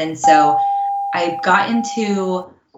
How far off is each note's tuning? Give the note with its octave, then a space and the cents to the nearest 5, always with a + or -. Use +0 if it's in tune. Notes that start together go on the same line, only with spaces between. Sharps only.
G5 +35
G5 +45